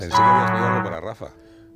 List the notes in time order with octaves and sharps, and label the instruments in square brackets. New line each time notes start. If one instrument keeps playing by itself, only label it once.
[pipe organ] A2 F#3 [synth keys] G#5 B5